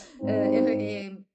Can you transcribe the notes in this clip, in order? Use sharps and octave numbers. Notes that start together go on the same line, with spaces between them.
G#2 G3 C4 D#4